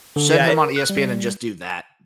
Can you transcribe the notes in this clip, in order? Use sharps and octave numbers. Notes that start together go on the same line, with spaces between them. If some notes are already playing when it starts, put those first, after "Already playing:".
D3
A#4
F#6
G3